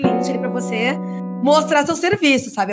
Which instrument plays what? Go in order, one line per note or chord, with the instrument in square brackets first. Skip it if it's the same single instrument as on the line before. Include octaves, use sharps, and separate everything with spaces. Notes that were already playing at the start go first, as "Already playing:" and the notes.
[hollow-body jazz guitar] F#3 B3 C4 D4 F4 F#4